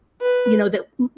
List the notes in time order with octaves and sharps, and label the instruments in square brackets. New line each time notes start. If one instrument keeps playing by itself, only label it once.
[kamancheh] B4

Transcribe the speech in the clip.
you know that.